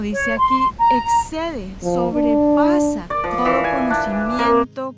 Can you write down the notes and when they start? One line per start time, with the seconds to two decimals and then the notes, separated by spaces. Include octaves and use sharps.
0.13 C#5
0.39 C6
0.78 A#5
1.83 F3
2.13 D4
3.10 D5
3.24 F3
3.45 E3
3.64 G#5
3.90 D4
4.39 A#3